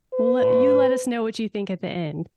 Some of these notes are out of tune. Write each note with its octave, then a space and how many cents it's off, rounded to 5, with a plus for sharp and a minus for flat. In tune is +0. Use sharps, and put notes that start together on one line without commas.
B4 +45